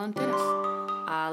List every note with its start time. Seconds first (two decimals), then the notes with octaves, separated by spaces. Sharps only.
0.16 G3 D4 G4
0.33 C6
0.40 D6
0.64 D#6
0.88 D#6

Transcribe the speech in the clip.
len teraz. A